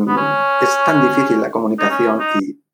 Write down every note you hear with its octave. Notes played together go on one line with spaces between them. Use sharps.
B3
C#4
D#4
C#4
D#4